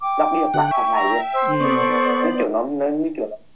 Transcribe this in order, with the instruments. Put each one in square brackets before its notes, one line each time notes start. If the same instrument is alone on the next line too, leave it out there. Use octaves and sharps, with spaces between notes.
[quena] G5 [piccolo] D6
[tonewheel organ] D3 F#5
[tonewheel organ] E5 [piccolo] G#5 [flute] C#6
[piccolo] A#5
[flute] C5 [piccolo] E6
[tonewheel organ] B3 D5 [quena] A4 [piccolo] C#6